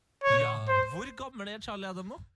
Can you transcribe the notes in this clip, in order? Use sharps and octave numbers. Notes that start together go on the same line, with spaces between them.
C#5
C5